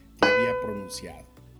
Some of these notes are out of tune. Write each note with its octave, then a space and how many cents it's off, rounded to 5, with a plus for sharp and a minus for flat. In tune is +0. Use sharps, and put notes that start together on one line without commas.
B4 +30